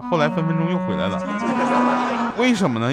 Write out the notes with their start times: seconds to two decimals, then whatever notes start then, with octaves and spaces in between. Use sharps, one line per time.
0.01 B3
0.15 A#3
0.29 F#3
1.20 F#3
1.26 G#3
1.40 A#3
1.54 B3
1.68 B3
2.09 A#3